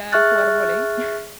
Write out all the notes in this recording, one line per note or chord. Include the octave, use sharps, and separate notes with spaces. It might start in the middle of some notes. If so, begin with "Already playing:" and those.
G#4 E5 C#6 F6 F#6 A6